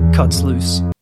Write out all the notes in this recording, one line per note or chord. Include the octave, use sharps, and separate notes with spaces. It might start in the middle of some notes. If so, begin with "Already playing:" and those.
Already playing: E2
F2